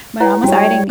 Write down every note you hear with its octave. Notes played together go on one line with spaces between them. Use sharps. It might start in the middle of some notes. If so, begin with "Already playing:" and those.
E4 B4 C#5 F#5
G3 F#4 C#5 G5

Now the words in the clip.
Bueno, vamos a ver en.